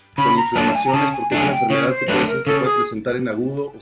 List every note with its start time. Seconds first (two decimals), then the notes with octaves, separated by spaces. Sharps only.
0.18 C#3 B5
0.37 A#5
0.55 F#3 A3 D4 A5
0.74 G#5
0.88 A#5
0.94 C#3 A5
1.13 G#5
1.32 F#3 A3 D4 G#5
1.51 G5
1.70 C#3 C#5
1.89 C5
2.08 F#3 A3 D4 B4
2.28 A#4
2.46 C#3 A4
2.62 A4
2.65 G#4